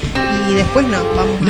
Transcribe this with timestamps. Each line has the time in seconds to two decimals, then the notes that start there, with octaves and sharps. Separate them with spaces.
0.15 C4 G4
0.96 F4 G#4 A4